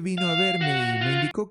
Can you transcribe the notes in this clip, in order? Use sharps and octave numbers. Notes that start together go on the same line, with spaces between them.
F5
F#4
F4